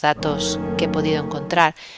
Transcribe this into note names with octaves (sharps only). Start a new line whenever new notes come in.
F#1 D#3 A3 C#4